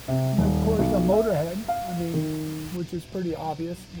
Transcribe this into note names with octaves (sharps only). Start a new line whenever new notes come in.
C3
D#1
B1
E5
F5
D#3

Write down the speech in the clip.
and of course a Motorhead. I mean, which is pretty obvious